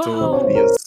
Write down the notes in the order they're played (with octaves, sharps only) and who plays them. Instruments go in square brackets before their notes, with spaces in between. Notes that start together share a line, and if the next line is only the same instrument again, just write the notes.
[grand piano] C3 F#3 C5
C#5
C5
A#4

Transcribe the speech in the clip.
Estou curioso.